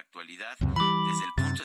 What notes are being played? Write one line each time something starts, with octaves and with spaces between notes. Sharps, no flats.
C#2 F#2 C3
E3 G3 B5 D6
F#2 C3 A6